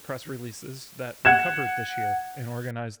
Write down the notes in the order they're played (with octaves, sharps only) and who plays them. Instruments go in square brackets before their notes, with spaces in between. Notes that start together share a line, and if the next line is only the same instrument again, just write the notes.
[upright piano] F#5 G#6 E7